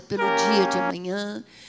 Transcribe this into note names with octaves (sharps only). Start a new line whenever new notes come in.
A#3 C#4 G4 A#4